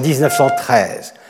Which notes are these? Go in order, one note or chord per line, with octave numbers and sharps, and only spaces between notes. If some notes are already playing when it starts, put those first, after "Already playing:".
F5